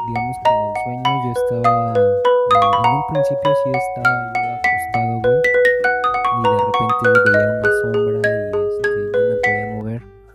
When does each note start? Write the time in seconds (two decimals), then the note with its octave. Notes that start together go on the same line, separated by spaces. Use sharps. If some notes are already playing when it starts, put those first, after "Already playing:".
Already playing: A#5
0.16 F#5
0.45 D#5 A#5
0.76 F#5
1.05 F#5 B5
1.36 B4
1.64 F5 D#6
1.95 B4
2.25 B4 B5
2.51 F5 D#6
2.62 C#6
2.73 B5
2.84 F#5 A#5
3.15 C#5
3.45 C#5 B5
3.74 F#5
4.05 F#5 F6
4.35 F#5
4.64 F#5 B6
4.94 F#5
5.24 B4
5.44 B6
5.54 B4
5.65 A#6
5.84 F#5 F#6
6.04 D#6
6.14 F#5
6.25 C#6
6.44 B4 A#5
6.59 A#5
6.74 F#5 C#6
6.90 D#6
7.04 B4 F#6
7.15 F6
7.26 F#6
7.34 D#5
7.64 G#4 F#6
7.94 G#4
8.24 D#5 G#6
8.53 G#4
8.84 G#4 G#6
9.14 B4
9.43 F#5 B6